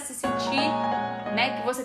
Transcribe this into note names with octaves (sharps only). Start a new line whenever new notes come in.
A#2 G#3 C#5 F#5
A#5
A#2 G#3 D#5 G#5
G#5
A#2 G#3 C#5 F#5
A#2 G#3 D#5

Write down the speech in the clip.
se sentir, né, que você